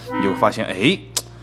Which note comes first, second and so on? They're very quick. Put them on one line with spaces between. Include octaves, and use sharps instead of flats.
B4 C4 D#4